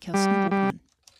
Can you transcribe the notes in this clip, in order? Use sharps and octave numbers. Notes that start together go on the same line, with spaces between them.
G3
G3